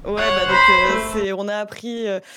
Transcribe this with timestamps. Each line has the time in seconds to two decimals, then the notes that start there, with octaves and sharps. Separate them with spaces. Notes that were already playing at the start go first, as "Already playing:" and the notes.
0.17 C#5 F#5
0.47 C5 B5
0.87 A3